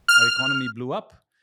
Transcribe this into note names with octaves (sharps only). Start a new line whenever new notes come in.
F6